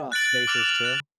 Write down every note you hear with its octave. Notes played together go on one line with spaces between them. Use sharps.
F#6 A6 D7 F#7
D6 F6 A6 D7 F7
F#6 A6